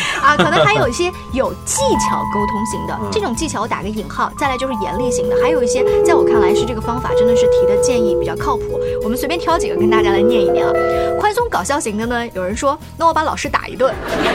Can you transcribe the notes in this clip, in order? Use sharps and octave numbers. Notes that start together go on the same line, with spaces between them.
C2 B2 G#3 D6
C6
C6
D2 C3 G#3 A5
B5
C6
B5
G#2 F3 G#3
C6
D6
C6
A5
F2 D3 F3 G#3 B4
B4
A4
G#4
A4
G#4
F4
G#4
C2 C3 E3 A4
A4
B4
B4
A4
A4
F4
C2 B2 A3 G#4
G#4
B4
C5
A4
A4
G#4
A2 G#3 F4
G#4
A4
B4
C5
F5
E5
E5
F5